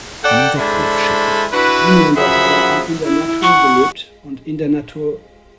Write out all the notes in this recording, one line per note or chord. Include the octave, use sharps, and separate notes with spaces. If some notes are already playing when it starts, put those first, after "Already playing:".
A4 D5 F#5 G5
G#3 D4 E4 A4 C5 B5
D4 E4 F#4 B4
F#2 F3 G#4 E5 F#5 B5
E4
F#5 C#6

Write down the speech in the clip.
einen Weckruf schicken. Die Neandertaler haben in der Natur gelebt und in der Natur